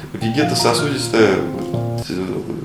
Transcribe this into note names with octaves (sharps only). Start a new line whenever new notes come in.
A#2 G5
F3 F5
F4 A#5
A#2 F6
F4
C4
C4
F4
A#2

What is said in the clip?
вегетососудистая э,